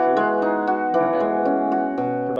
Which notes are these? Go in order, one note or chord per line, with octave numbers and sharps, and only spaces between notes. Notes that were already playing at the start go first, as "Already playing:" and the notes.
Already playing: E3 B3 F#4
G#3
D#4
F#4
E3
G#3
C#4
F#4
B2